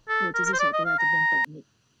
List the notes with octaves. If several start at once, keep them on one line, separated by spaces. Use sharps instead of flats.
A4
A#4
A#4
C5
D5
D#5
F5
A#5